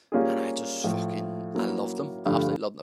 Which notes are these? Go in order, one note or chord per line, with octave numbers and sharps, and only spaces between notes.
G3 A#3 C#4 F4 G#4
A2 F3 A3
F#3 A#3 C#4 E4
G2 D3 F3 A3